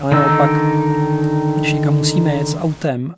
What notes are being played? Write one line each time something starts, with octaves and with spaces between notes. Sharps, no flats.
D3 D#3 D#4 E6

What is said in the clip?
ale naopak, když někam musíme jet s autem